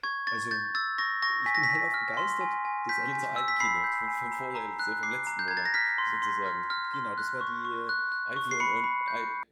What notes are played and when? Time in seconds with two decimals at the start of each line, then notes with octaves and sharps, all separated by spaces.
0.03 C#6 G#6
0.27 C#6 A6
0.51 G6 A6
0.75 E6 A6
0.98 C#6 A#6
1.22 C#6 A#6
1.46 G#5 B6
1.55 A#6
1.63 B6
1.70 G#5
1.94 F6
2.17 C6
2.41 G#5
2.65 G#5
2.89 G6 B6
3.13 G#5
3.36 E6
3.48 B6
3.60 B5 C7
3.84 G6
4.08 G#5
4.32 A#5
4.55 A#5
4.79 F#6
5.03 D6 C7
5.27 A#5
5.39 G6
5.48 A#5 G#6
5.57 A6
5.65 A#6
5.74 F6 B6
5.98 C6
6.22 C6
6.46 F6
6.70 F6
6.94 C6
7.18 F#6
7.41 C#6
7.65 C#6
7.89 F#6
8.12 F#6
8.36 C#6
8.51 C7
8.60 B5 C#7
8.84 B5
9.08 G6